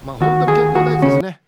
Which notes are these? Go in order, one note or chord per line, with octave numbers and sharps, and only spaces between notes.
D#2 F#4
D#2 G#4
D#2 F#4
C#3 C#4